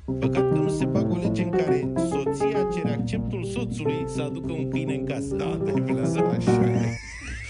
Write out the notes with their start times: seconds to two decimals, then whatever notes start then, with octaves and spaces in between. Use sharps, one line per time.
0.08 C3
0.23 C3
0.36 C3 G4
0.51 D#3
0.66 D#3
0.80 C3
0.95 A2
1.10 F3
1.25 A2
1.39 F3
1.53 F3 F#4
1.67 C3 F#4
1.82 C3
1.96 F3 E4
2.11 C#3 G#4
2.26 C#3 A4
2.40 C#3 G#4
2.55 F#3 G#4
2.69 F3
2.84 A#2
2.99 A#2
3.13 A#2
3.28 A#2
3.42 G3
3.57 A#2
3.71 A#2
3.85 C3 A4
4.00 C3
4.15 C3
4.29 C3
4.43 C3
4.58 C3
4.73 C3
4.87 C3
5.01 C#3
5.16 C#3
5.31 G3
5.45 E3
5.60 G3
5.75 C3
5.89 C3
6.03 E3
6.18 F3 G#4
6.32 A#2
6.47 A#2 F#4
6.61 A#2
6.75 A#2